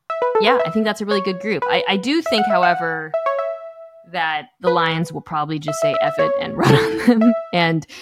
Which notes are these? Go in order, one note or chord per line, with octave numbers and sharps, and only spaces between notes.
E5
B4
A4
B4
E5
C#5
B4
E5
F#5
E5
F#5
E5
C#5
E5
B4
E5
E5
E5
E5
C#5
A4
E5